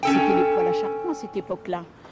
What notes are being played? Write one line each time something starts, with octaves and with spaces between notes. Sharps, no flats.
C#4 A4 G5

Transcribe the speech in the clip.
C'était les poêles à charbon à cette époque-là.